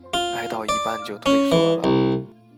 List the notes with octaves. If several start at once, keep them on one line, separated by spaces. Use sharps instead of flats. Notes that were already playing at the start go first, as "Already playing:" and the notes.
F4
D5
C#4
E3
C2